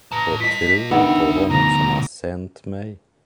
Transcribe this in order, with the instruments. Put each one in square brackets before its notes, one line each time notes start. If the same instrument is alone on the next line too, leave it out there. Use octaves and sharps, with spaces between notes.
[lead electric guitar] B4 A5 [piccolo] A#5
[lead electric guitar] F4 D#5 [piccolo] B6
[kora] D#3 B3 [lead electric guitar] D4 E5 [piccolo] E6
[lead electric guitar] D2 B2 [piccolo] A#5